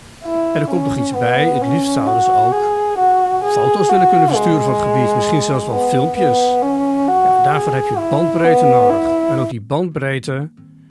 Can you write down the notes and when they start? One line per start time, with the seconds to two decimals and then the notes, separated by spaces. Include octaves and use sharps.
0.25 E4
0.70 C#4
1.15 B3
1.62 C#4
2.07 F#4
2.53 G#4
2.98 F#4
3.44 G#4
3.89 F#4
4.35 G#3
5.71 B3
6.17 B3
6.62 C#4
7.08 F#4
7.54 G#4
7.98 E4
8.44 B3
8.90 E4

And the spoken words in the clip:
En er komt nog iets bij. Het liefst zouden ze ook foto's willen kunnen versturen van het gebied. Misschien zelfs wel filmpjes. Ja, daarvoor heb je bandbreedte nodig. En ook die bandbreedte,